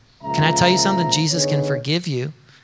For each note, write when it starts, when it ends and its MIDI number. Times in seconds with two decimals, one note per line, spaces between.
0.23 1.23 37
0.23 1.23 46
0.23 1.23 53
0.23 1.23 65
0.23 1.23 76
0.23 1.23 82
1.31 1.76 50
1.31 1.76 59
1.31 1.76 63
1.31 1.76 68
1.31 1.76 73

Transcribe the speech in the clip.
Can I tell you something? Jesus can forgive you